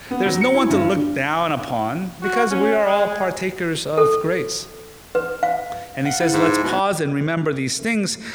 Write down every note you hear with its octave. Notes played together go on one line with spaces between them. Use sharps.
B3
F#3
C#7
E4
G2
F#4
C#4
G#3
A4
B4
F5
F5 F#5
E4
G#2
B2